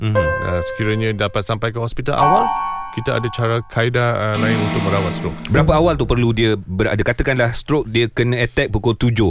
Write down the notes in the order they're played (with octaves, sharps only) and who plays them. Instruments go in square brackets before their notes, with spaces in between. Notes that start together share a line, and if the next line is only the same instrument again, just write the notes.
[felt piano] C5
[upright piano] F#5 G5 A5 A#5 C#6
[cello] E3 [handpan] F#3 A#3 D#4 [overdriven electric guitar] G3 A3
[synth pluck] A#1 G#2 D#3